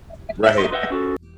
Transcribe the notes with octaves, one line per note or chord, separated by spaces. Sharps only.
E5
D#2 F#3 D#4 D#5 C6
B4 D#5 E5 F#5 G5
C#4 F#4 A4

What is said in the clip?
right.